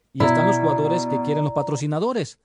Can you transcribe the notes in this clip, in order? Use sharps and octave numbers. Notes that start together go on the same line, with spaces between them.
B2 E4 D5 A#5